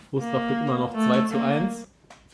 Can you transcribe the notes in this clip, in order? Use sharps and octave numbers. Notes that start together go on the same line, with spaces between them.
A#3
A3
A#3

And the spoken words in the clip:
Frustra führt immer noch 2 zu 1.